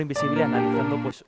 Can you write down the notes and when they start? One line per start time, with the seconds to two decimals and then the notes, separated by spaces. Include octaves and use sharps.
0.16 A#2 A#3 D4 D5
0.36 A#4
0.54 G4
0.74 A#4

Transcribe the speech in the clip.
Invisible analizando pues